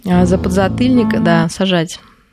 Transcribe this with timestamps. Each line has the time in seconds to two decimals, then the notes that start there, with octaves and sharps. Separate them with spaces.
0.12 A#1 E2
0.56 A1
0.94 A3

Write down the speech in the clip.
А за подзатыльник, да, сажать.